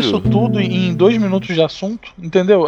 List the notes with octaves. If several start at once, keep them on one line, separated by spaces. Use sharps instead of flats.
B2 A3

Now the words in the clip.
isso tudo em dois minutos de assunto, entendeu?